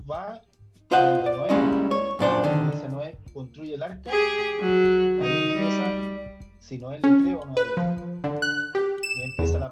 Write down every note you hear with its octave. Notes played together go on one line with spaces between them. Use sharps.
F4 C5 D#5 F5 F#5
D5
G3 G#3 A#3 C#4 E4 D#5
C#5
F#2 A#2 D4 C5
D3 D#3
G4 G#4
F#3
D#3 D#4
G3
C#4
B4
F3
D3
F#6
G4
E7
E2